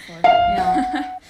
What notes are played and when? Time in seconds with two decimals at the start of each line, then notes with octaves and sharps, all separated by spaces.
0.24 F5
0.58 F#5